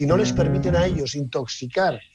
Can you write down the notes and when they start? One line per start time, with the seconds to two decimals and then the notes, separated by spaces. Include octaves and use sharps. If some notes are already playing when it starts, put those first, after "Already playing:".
0.11 B2 F#3
0.37 C#2 C#3 G#3
0.65 E2 D#3 F3 C4
0.84 F#1 C2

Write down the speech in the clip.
no les permiten a ellos intoxicar